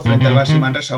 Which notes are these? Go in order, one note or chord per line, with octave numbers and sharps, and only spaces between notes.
A#2
C3
B2
D#3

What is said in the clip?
frente al Baxi Manresa